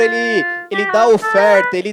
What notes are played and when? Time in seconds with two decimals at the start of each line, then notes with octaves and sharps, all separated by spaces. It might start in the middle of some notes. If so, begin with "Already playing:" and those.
Already playing: F4
0.73 G4
0.90 F#4
1.22 A4
1.39 A#4
1.54 B4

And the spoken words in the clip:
ele, ele dá a oferta, ele